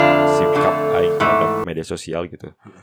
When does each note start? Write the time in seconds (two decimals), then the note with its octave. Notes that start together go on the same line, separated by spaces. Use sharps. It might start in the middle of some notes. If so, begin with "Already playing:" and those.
Already playing: F2 D3 A3 D4 F4
0.55 F2 D3 A3
1.20 G#2 E3 A3